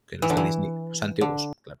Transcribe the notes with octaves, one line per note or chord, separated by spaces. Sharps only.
E3
D3
E3
D3